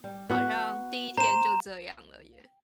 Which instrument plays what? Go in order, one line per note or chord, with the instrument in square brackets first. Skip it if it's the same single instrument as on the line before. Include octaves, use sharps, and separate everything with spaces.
[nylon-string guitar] G3
B3 F#4
[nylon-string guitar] C5 [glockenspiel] A#5 E7